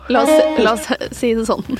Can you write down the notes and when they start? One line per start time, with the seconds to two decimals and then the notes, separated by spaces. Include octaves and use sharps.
0.15 C#4
0.27 D#4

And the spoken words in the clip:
La oss, la oss, si det sånn.